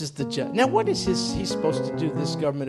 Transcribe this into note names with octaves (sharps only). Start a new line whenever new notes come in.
A#3 A#4
C#4
A#2
F#3
A#3
C#4
G#3 B4
C5
C3 B4
C3
E3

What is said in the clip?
is the judge. Now, what is his, he's supposed to do, this government